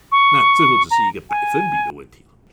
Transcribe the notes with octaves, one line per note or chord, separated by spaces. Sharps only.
C#6
A#5
G#5